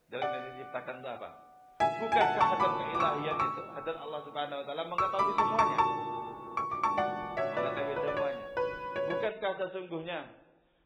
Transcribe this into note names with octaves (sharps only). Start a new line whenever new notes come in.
D5 F#5
E5 G#5
G#5
F#5 A5
A5 C#6
B5 D6
D6
C#6 E6
D6
C#6 E6
C#6 E6
B5 D6
A5 C#6
A5 C#6
A5 C#6
C#6
D6
A5 C#6
D5 F#5
C#5 E5
B4 D5
C#5
B4
D5
C#5
B4
C#5
C#5